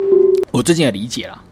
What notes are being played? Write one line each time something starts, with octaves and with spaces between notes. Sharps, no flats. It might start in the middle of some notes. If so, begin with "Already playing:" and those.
Already playing: G4
F#4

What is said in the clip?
我最近也理解了。